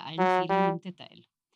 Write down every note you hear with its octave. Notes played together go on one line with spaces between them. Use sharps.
F#3
G3